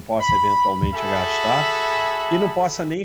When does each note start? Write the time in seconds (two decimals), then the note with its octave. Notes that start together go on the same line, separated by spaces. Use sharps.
0.20 B5
0.94 F#4 G#4 A4 E5 B5